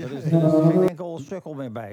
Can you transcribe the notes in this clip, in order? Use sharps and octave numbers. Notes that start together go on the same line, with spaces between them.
D#3
E3
D#3
D#3
E3
F#3